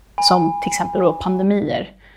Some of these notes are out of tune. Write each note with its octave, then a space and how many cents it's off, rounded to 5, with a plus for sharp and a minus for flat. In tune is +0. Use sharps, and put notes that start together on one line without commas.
G#5 -25 B5 +0